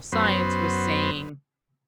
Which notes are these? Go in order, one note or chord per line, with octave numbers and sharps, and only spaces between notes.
F#2 B3 C5